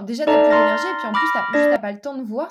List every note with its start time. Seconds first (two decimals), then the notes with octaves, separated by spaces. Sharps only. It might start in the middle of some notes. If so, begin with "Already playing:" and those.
0.27 D#4 A4 D5 E5 A5 A#5
0.50 A#5 C6 F6 A6 A#6
1.14 B5 D6 F6 A#6
1.53 D4 D5 A#6